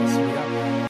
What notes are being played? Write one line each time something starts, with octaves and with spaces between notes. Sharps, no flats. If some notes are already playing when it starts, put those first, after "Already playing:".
Already playing: A#2 A#3 C#4